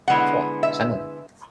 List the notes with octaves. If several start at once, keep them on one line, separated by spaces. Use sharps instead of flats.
D3 G#3 B3 E4 F#5
E5